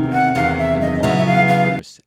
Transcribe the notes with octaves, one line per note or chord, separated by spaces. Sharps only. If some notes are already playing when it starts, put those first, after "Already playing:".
Already playing: E2 C3 D#3
F#5
E2 C3 D#3 F5
E5
D#5
C#3 F#3 B3 E4 E5
E5
F5
F5